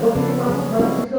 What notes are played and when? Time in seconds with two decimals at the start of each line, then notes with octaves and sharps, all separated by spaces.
0.15 C#3 F3 B3 A4 B4 D5
0.46 F#3 G#4
0.79 G3 G#3 C4 C#4 E4 F#4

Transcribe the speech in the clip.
begitu masuk manusia itu